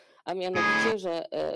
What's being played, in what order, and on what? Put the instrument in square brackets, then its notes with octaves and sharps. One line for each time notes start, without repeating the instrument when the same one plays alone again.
[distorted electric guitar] A2 D#5 [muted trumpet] G#4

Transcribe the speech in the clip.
a mianowicie, że